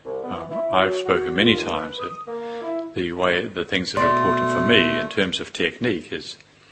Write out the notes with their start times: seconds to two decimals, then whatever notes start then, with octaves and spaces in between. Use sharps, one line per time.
0.05 C2
0.24 B3
0.37 E3
0.51 E4
0.73 F#3
1.06 F#4
1.40 F4
1.56 D#2
1.73 B4
2.00 D#6
2.28 A#3
2.62 E4
3.97 B2 A3 D5 C6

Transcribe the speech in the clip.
uh, I've spoken many times that the way, the things that are important for me in terms of technique is,